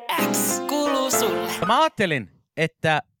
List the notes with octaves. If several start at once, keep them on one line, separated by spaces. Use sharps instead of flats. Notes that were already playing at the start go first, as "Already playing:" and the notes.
B2 G3 G#3 C4 D4 E4
C4 F4
D#4 B4 D5 D#5
C2 A#2 A3 A4 E5 F5
D#6 F#6